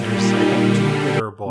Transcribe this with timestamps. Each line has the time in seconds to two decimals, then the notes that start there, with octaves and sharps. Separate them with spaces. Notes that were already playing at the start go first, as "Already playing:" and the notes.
Already playing: A#2 G3
0.17 D#4
0.57 D3 G3